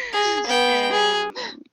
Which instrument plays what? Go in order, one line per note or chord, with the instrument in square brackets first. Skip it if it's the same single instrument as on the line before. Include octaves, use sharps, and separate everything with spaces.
[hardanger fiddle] G#4
B3 G5
G#4